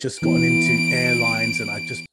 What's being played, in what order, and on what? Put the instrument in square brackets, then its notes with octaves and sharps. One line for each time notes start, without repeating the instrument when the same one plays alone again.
[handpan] E3 B3 E4 [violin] D7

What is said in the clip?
just gotten into airlines, and I just